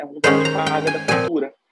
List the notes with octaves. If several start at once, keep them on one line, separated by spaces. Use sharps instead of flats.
D#3 G#3 C#4 C5
A#5
G5
G#5
A#2 F3 C4 G#5